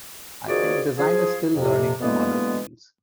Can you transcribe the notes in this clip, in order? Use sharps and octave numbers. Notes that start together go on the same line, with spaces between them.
C#2 D#3 F3 F#4 G#4 D5
F3 G#4
F2 C3
B2 D3 E3 G#3 A#3 B3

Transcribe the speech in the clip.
I think design is still learning from other fields.